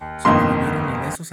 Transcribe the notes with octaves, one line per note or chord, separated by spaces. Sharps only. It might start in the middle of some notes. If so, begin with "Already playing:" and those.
Already playing: D#2
G1 F2 D#3 A#3 C6